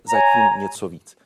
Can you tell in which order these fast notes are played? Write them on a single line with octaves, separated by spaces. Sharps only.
A#5 C#5 G#5